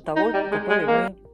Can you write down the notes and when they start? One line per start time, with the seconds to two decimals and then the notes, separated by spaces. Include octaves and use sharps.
0.16 D#4
0.33 G3
0.51 G#3
0.69 G#3
0.88 A#3